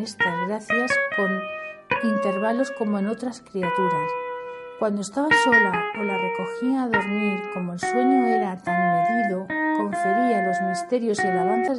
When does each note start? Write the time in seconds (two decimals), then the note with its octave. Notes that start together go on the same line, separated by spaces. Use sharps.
0.20 A#4
0.28 B4
0.70 D#5
0.90 C#5
1.12 D#5
1.91 B4
1.96 C#5
3.63 B4
5.31 A#4
5.52 A#4
5.74 G#4
5.95 A#4
6.94 A#4
6.99 G#4
7.83 F#4
8.67 F4
9.50 D#4
9.93 F4
11.19 F#4